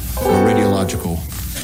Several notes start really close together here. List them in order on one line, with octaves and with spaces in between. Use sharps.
C5 B3 G4 A4 F#4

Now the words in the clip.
or radiological